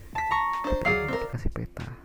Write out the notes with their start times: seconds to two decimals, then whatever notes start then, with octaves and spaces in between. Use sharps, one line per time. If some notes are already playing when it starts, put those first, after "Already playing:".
0.15 A5 B6
0.31 A#5 C#6
0.64 D4 C5
0.85 F#3 G#4 D5 F5 C7
1.08 C4 A#4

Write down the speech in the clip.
tapi aku nggak dikasih peta